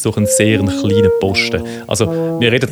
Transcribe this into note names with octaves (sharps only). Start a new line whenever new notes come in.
C5
C#4
A#4
A#2
E3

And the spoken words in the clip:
doch ein sehr kleiner Posten. Also wir reden